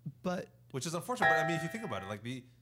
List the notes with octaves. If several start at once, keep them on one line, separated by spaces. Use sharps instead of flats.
E5 G5 G#6 A#6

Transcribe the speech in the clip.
but Which is unfortunate. But I mean, if you think about it, like the